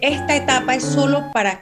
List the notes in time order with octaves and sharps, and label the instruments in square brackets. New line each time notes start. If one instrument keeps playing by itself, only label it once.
[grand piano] F#2 F4 G5 G#6
D#3 G#3 A6 D7
D3 C4 C#4
G#5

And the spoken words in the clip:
esta etapa es solo para